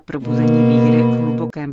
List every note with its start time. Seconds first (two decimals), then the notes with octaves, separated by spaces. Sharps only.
0.24 B2 A#3